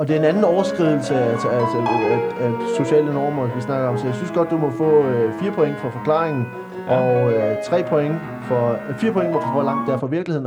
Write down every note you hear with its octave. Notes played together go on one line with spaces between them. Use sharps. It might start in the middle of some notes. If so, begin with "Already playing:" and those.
C#4 D#5
G#3
D#5
C#4
C#5
G#3
G#2 E5
C#4
F#5
G#3
C#6
G#2
E4 B5
E4
G#5
F#3 G#4
A#4
F#3
A#3 A#4
F#3
A#4
E4
B4
F#3
G#3
G#2
G#3 B4
G#2
G#2 G#4
G#3
E3
E3
E3
G#2
G#2
E3
G#3
G#3
G#2
G#2
B4
F#3
F#3
F#3
B4
C#4
C#5
G#4
D#5
G#4
B2
C#2
C#2
B2
C#2
C#2
C#2
B2
E4 D#5
A#2 B5
A#5
A#2
C#6
A#2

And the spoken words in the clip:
Og det er en anden overskridelse altså, altså, at, at sociale normer, vi snakker om. Så jeg synes godt, du må få øh, fire point for forklaringen, ja. Ja. og øh, tre point for, øh, fire point for, hvor langt det er fra virkeligheden,